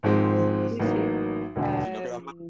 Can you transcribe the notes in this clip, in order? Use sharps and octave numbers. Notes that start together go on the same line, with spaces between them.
G#1 G#2 F3 G#3 C4
A1 A2 F#3 A#3 D#4
E1 D2 D3